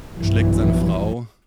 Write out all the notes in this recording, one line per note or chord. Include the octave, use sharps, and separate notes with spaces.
B1 G2 E3